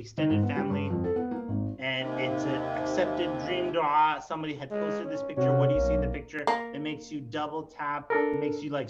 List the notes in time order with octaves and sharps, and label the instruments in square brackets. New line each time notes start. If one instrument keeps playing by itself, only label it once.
[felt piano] D#3
G#2
B3
G3
G2
F2
A4
B3
A#3
G#1
[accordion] D#2 C3
[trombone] G#3
C#4
[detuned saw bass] C3 [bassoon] C#4 [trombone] F#4
[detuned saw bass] B1 [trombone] A#3
[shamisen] A#3
[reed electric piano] D4 A4 A#4